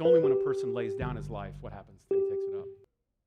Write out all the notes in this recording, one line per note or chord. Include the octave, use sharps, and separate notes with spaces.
B4
G4
G1
G4